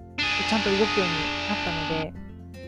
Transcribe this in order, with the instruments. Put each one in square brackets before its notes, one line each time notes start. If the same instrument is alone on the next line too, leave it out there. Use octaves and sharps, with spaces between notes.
[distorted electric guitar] D4 G#4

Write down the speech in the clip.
でちゃんと動くようになったので、